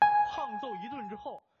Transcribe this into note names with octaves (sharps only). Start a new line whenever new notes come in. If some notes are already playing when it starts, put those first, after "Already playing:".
G#5